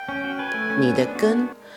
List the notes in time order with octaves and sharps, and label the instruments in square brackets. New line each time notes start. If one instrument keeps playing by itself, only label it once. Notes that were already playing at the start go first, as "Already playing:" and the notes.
Already playing: [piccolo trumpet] G5
[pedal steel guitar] C#4
F#4
[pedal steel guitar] B4 [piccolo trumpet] G#5
[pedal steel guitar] A3
C#4
B3
D4
F#4
B3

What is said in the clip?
你的根